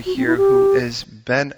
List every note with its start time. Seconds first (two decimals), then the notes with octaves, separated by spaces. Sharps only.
0.06 F#4
0.16 C4
0.27 E4
0.37 G4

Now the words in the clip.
here who has been